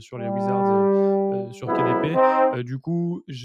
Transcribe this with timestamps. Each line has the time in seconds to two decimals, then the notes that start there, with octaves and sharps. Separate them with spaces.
0.18 G3
1.66 F2 C#3 F#3 G#3 B3 E4
2.14 C4 D#4